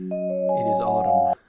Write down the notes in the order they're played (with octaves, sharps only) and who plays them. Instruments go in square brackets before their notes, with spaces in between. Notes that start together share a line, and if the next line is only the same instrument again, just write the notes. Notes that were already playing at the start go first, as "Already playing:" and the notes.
Already playing: [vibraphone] F#3 C#4 F#4
D#5
C#5
G#5
G#5
F#5
F5